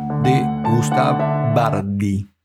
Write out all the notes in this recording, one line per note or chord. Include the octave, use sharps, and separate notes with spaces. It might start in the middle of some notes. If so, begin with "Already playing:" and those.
Already playing: D2 F#5
D3
F#5
D2
D3 A5
D3 F#5
D3 E5